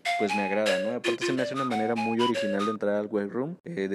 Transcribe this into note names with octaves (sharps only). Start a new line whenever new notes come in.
F5
G#5
C#5
F4
F4
D5
D#6
F#5
G#5
B5
C#5
D#6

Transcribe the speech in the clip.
pues me agrada, ¿no? Aparte se me hace una manera muy original de entrar al web room eh, de